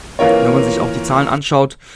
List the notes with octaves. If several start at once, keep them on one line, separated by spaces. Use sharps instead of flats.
E3 A#3 F4 A#4 C#5